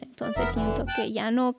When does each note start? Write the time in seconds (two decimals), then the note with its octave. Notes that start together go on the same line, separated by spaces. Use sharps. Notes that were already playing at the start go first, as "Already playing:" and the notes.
0.22 D5
0.36 F1 B3 A#4 E5
0.54 D3 E3
0.88 G5 A5 F#6